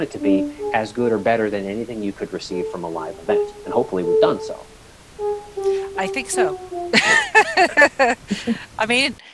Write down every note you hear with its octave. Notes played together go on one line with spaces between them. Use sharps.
D4
G#4
A4
A4
G4
G#4
A4
A4
G#4
G4
G4
F#4
F4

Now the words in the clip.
it to be as good or better than anything you could receive from a live event. And hopefully, we've done so. I think so. I mean,